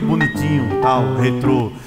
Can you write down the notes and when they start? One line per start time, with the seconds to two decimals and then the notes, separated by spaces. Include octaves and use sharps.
0.02 A3
0.21 A#6
0.35 G1
0.70 G4
0.82 A5
0.96 C3
1.18 B2
1.43 D2